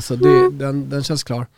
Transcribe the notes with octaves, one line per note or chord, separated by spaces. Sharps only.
F#4